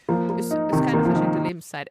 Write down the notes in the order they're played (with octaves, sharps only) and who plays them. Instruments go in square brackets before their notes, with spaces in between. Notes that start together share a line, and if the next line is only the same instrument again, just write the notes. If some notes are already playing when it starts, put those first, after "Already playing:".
[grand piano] F3 [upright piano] A#3
[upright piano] A#3
D#4
[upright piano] C3 [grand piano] D#3
[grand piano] D#3 [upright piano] A#3
[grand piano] F3
[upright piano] D#3